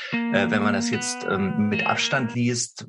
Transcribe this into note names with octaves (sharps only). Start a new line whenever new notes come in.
A#3
B3
A#3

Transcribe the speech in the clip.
äh, wenn man das jetzt ähm, mit Abstand liest.